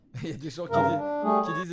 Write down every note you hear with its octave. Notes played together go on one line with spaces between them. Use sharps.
G2 C#3 A#4
D4
G3 A3 G#4
C#5